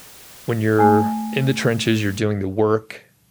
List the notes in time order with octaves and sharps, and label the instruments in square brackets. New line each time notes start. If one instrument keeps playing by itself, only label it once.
[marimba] A3 G#5